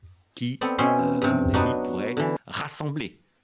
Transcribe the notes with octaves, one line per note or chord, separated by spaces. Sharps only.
B3 C4 A4 D5
B2 C4 C#4 E5 G#5 C6
G2 C3
F#3 B3 D4 D#4 F#4
D3 E3